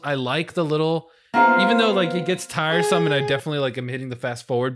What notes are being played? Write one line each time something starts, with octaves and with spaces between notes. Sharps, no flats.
A#3 B3 F4 C5 F5
G#4